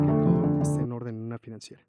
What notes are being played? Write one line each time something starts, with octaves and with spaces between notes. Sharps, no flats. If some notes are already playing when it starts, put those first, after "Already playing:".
Already playing: F2 D3
A3
F2
D3
D3